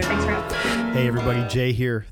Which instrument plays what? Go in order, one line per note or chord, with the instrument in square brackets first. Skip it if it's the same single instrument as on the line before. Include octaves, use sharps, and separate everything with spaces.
[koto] C#3 D4 [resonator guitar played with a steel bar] E3 C#4 [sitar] G3 G#3 F4
[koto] A3 G4
[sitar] A#4 E5 [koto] D5 G#5
[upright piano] F#3 A#3 [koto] A4 C5
[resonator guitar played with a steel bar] G3 B3 [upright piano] D#4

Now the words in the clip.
Thanks for having me. Hey, everybody. Jay here.